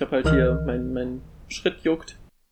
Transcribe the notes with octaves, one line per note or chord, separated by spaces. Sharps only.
C2 D#3 E3 A#4 D#5 F6